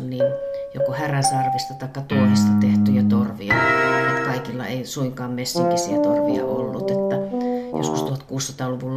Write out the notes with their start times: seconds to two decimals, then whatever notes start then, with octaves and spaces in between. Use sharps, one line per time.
0.20 C#5
0.80 C#5
1.24 G5
2.12 G#2
3.51 C3 E4 F4 A#4 D#5 E6 B6
5.55 F3
5.89 D4
6.29 C3
6.79 G3
7.31 B3
7.73 D#2